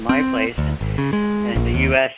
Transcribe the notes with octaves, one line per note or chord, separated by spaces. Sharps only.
C4
D2
G#1
C#3
G#3
A#1
D#2